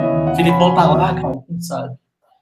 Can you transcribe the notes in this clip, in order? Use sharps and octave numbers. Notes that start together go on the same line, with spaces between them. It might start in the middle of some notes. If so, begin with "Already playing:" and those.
Already playing: C#3 E3 B3 C#5 D#5 E5
D#2
C#3 F#5
G#5
C#4
B5
F#3 G#5
D#2
B2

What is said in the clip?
Filipão tá lá, cara, quem sabe.